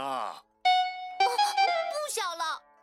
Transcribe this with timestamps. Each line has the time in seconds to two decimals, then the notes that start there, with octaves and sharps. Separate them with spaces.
0.65 F#5
1.20 G5
1.38 G#5
1.57 G5
1.67 F5
1.75 E5